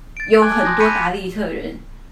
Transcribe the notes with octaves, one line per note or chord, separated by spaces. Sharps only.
A6 D7
G#5 A5 D6 F#6 G#6
C6 D#6 G6 A#6
B5 G6 B6 C#7 D#7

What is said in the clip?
有很多达利特人